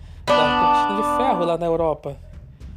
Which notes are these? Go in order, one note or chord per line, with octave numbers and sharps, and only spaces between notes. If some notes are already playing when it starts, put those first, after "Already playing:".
B3 D4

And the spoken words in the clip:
Da cortina de ferro lá na Europa.